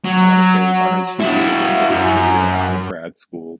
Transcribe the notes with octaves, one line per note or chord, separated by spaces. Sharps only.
F#3
E4 F#4
F#2